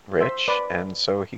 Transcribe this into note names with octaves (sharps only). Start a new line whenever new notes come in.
C5 E5
B4 D5